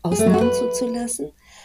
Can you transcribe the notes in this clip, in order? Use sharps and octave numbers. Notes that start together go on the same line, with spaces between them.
G#4
A3
F#3
F#4
B4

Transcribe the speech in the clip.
Ausnahmen zuzulassen.